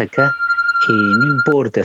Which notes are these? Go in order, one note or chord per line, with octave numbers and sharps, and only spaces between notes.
F6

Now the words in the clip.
acá, eh, no importa